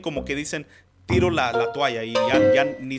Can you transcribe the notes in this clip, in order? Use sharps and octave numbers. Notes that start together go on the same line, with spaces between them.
C2
F2 A2 C3 F3
A#4 F5
C5 D5 A#5 D#6
B1 G#2 D#4 C5 B6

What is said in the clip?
como que dicen, tiro la, toalla y ya, ya ni